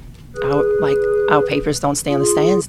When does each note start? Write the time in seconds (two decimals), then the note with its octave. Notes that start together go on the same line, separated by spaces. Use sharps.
0.36 G#4 B4
2.08 F4 G#4